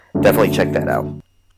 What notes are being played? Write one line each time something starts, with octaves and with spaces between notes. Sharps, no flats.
F#2 D3 F#3 A3 D4